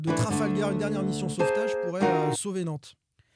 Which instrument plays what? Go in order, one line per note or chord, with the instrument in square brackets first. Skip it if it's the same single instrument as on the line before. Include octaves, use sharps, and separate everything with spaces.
[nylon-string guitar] E3 A3 D4 E4 B4
D2 D3 A3
A#3 G#4 C5 A5
D3 D#3 D#4 F4 F#4 A#4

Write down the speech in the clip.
de Trafalgar, une dernière mission sauvetage pourrait euh, sauver Nantes?